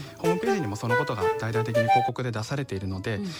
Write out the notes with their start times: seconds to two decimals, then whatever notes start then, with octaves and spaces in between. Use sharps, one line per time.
0.25 A4
0.46 G4
0.89 B4
1.21 A4
1.54 A4
1.75 D5
1.88 G5